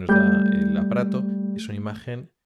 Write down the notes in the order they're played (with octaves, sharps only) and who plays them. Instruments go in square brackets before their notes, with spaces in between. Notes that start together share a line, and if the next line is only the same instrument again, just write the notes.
[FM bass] G3 [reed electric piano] A3 G6